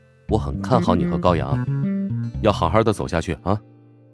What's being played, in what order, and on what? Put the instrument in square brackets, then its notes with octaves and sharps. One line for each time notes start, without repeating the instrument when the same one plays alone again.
[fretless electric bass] C#2
G2
F3
A#3
F3
A1
B2
C#3
G3
A#2
C2
E1